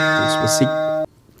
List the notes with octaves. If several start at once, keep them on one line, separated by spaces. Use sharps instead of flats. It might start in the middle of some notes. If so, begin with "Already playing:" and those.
Already playing: D#3